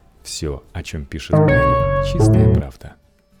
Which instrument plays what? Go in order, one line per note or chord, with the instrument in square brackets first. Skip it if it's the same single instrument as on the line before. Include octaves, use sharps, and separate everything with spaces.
[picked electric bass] G#2 [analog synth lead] D#3
[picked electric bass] C2 B2 D3 [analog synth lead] C#5
[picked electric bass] F#1
[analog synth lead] A2
[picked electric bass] D#2 B2 F#3